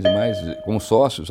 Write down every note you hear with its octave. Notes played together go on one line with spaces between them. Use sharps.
D#5 G7